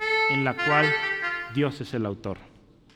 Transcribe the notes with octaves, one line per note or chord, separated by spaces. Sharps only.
A4
F4
G4
A4
G4
F4